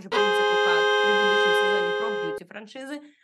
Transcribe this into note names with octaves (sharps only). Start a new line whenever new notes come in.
G#4 C5